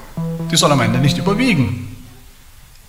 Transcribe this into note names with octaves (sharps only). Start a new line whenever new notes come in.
E3
E3
E3
F3
F3
F3
F3
F3
E3
A#3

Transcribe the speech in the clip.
die soll am Ende nicht überwiegen.